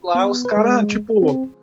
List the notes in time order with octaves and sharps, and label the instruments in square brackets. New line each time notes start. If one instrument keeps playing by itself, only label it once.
[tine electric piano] B3
B4
G#3
C4